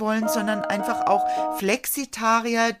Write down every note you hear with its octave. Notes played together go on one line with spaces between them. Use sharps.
A#3 D#4 F5
A#3 D#4 F#5
A#3 D#4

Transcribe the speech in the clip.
wollen, sondern einfach auch Flexitarier,